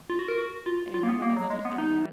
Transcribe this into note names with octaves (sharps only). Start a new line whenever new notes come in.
F4
F#4
A#4
F#4
F4
F4
A#3
B3
A#3
F#3
G#3
B3
D#4